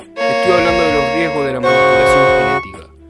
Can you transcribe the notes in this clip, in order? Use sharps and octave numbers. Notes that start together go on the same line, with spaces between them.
A#3 C#5
C#3 F#4 C5 C#6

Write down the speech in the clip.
Estoy hablando de los riesgos de la manipulación genética.